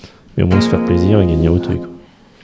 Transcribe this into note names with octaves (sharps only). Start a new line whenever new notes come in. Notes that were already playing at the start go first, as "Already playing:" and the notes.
F2 G#3 A#3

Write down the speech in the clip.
mais au moins se faire plaisir et gagner Auteuil. quoi.